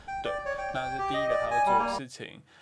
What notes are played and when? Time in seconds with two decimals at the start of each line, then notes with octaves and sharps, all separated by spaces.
0.08 G5
0.25 D5
0.46 C#5
0.58 G5
0.74 G5
0.99 G4
1.14 D#5
1.30 D5
1.51 G#5
1.66 G3
1.79 A#3